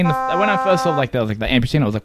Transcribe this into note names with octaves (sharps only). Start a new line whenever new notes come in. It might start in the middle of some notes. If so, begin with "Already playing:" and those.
C4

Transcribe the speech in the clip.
And the, when I first saw like there was like the amputee, I was like,